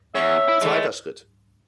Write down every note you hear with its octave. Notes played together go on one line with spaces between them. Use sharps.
E2 C#5 E5
E4
E3 G#3 A3